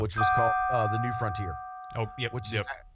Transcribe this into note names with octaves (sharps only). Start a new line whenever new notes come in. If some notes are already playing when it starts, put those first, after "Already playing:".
F#5 D6 D#6 G6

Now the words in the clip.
which was called uh, the New Frontier, oh, yep. which yep. is